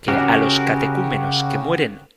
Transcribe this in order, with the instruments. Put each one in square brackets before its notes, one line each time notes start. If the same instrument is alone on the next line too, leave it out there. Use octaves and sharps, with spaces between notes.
[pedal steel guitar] C#3 C#4 F#4 G4 A#4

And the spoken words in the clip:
que a los catecúmenos que mueren